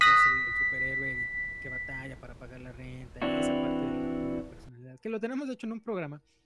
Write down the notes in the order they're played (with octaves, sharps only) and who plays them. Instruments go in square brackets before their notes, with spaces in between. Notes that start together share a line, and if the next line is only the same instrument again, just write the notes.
[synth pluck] D#6 F#6 A#6 [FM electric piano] B6
[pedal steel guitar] E3 C4 D4 E4 F#4